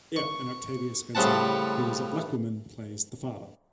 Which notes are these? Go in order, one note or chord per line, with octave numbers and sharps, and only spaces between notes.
C#6
A2 C#3 G3 C4 F#5 A5